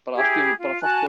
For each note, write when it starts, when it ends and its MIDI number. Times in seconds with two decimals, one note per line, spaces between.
0.15 0.51 64
0.15 0.51 67
0.15 0.51 68
0.58 0.78 65
0.82 1.04 66
0.82 1.04 80
0.82 1.04 81
0.82 1.04 90